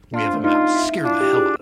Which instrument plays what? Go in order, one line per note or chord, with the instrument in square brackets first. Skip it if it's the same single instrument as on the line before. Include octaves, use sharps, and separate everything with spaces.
[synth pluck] D4 [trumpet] F4
[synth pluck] C4
A3
[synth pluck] D#4 [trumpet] F4
[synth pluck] E4
E4
[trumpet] D4 [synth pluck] F4
[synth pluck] G4
G#4